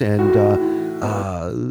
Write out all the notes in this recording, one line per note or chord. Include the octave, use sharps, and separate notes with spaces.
A2 F#4
E3
B3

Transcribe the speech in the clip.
and uh, uh,